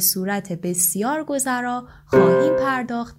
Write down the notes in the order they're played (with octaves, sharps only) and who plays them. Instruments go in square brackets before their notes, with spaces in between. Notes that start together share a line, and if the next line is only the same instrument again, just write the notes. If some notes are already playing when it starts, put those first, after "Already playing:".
[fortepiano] C3 G3 [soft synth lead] C5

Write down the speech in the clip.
صورت بسیار گذرا خواهیم پرداخت